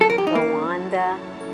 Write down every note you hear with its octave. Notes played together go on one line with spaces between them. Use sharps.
A4
A#4
G4
D#4
A#3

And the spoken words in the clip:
Rwanda,